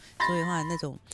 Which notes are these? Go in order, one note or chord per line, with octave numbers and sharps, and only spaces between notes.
B5 C6 A6 A#6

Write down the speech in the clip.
所以的话那种